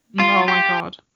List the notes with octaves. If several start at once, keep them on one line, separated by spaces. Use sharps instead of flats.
F4
G4